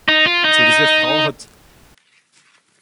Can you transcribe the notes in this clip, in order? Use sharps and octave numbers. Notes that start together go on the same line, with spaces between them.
D#4
F4
D#4